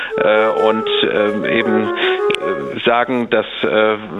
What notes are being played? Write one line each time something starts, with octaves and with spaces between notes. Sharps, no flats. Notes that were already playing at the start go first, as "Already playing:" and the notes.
A4
A4
A4
G#4
C#5
D5
C#5
G#4
F#4
F4
F#4
G#4
C#5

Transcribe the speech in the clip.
äh, und eben äh, sagen, dass äh,